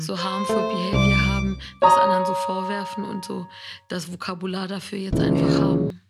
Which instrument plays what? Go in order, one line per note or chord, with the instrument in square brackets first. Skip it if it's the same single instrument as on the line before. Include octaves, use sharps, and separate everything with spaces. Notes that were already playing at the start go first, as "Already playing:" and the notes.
[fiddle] C5
[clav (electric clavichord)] A3
[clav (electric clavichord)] C2 [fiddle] D6
[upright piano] C#5 A#5 D#6
[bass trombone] C#2 [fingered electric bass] A#2 D#3 E3